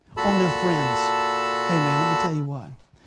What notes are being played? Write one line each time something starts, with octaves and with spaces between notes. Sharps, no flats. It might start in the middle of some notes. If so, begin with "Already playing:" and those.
A#2 F#4 A4 A5 B5 E6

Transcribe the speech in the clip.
on their friends? Hey, man, let me tell you what.